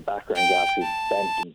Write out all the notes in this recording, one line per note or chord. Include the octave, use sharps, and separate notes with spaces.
G5
A5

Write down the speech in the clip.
background galaxy bent and